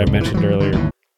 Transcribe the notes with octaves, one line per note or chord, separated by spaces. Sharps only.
C2
G#2 E3
E3 F#3
D3 D#3
G1 D#2 A2 E3